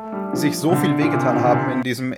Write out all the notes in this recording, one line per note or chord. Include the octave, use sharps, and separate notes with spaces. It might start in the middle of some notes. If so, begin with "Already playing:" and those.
Already playing: A3
G3
F3
C3
D3
A#2
C3
A#2
D3
C3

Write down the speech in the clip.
sich so viel wehgetan haben in diesem